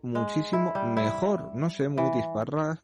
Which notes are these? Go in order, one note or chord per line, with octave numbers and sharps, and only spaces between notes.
G#3
E4
G3
E4
E3